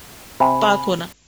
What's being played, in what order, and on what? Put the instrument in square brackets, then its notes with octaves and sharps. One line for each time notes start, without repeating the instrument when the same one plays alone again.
[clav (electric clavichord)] C3 [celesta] G#5 B5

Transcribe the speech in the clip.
پاک ہونا۔